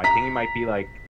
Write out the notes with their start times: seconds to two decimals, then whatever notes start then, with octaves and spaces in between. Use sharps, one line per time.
0.04 A#5 B6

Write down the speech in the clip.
I think he might be like